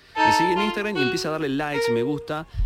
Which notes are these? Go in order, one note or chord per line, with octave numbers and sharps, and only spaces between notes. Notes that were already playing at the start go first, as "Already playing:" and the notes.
D#4 A4
F4
F#4
A#4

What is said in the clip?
Me sigue en Instagram y empieza a darle likes, me gusta,